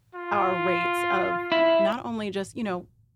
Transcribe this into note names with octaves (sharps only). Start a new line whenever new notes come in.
F4
E4